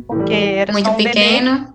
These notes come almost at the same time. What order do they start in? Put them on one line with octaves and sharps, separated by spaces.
A2 E3 G3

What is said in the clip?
Porque era muito só um pequeno, bebê.